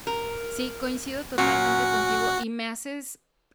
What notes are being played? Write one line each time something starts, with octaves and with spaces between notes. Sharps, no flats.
A#4
A#2 F#3 C#4 F#4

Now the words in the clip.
Sí, coincido totalmente contigo y me haces